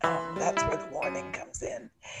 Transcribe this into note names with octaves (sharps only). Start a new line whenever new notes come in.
E3 E5 B5 C6
G3
E4
F#2 C#7 D#7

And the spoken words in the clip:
Um, that's where the warning comes in.